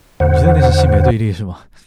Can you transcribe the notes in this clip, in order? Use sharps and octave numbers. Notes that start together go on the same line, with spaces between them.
E2 D3 C5 F#5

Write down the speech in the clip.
你觉得那是性别对立是吗？